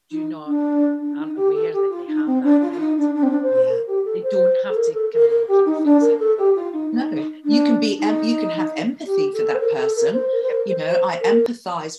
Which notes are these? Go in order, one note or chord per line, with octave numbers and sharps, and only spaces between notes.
D#4
D4
D4
D#4
G4
A4
G4
F4
D#4
C4
D4
F4
F4
D#4
D4
D4
C4
D4
C5
A#4
G4
A4
C5
A4
A#4
A4
A#4
A#4
G4
D#4
D4
A#4
A4
G4
F4
D#4
D#4
D4
D#4
G4
A4
C5
A#4
A4
A#4
C5
A#4
C5
A#4
C5
A#4